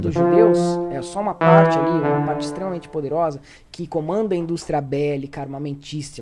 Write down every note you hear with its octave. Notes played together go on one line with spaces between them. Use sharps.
F3
E3
D3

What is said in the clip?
dos judeus, é só uma parte ali, uma parte extremamente poderosa, que comanda a indústria bélica, armamentícia.